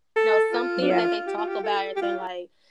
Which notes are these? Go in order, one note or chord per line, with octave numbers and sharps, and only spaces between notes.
A4
F4
D4
F4
G4
F4
G4
A4
G4
F4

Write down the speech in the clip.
you know something yes. that they talk about and like